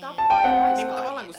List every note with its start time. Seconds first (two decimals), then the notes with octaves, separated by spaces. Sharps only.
0.18 A5
0.30 G5
0.44 C4 F#5